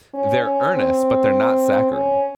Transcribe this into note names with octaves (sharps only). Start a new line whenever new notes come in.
C#4
C#4
C4
C#4